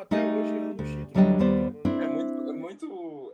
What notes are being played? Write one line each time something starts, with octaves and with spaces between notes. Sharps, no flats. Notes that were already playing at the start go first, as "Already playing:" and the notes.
A3 D#4 G4 G#4 A#4 D#5
D2
D2 F#3 G3 D4 D#5 G5
D#2 G3 B3 C5 D5
C4 D4 E4